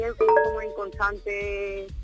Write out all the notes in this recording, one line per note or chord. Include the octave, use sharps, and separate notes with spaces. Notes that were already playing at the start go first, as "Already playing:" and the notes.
A4
A#5
D5